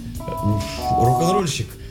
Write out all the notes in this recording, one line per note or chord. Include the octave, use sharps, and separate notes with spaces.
E4
B2
F#4